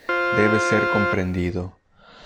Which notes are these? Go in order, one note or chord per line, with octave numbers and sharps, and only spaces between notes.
F4 C5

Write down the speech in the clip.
debe ser comprendido.